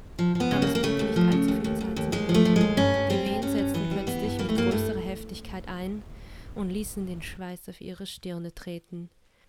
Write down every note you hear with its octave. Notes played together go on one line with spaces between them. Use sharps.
F3
F3 B3
C#3
A#3
D#2
A#3
C#3 A3
D#2
F3
C#3
D#2
D#2
D#2
D#2
D#2 G#3
F3
A3
F3
D#2 G#3
G2 C#4
G2
G3 C4
G2
G2 C#4
G2
E3 B3
G3
E3 B3
G2
E3 A#3
A3
G2 A#3
G2 A3